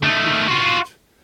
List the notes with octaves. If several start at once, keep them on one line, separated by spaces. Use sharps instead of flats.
D#3 A3
F4 F#4